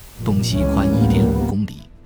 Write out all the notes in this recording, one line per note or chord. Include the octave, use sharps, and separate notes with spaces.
F1 A#2
C#2 E3 C#4
A1 D2 F3 G3 A#3 B3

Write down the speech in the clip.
东西宽一点五公里，